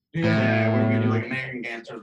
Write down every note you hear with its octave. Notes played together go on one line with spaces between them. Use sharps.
A2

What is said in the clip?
Yeah, we were going to do like American Gangsters.